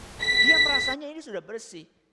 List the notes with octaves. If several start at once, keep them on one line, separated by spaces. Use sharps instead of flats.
B6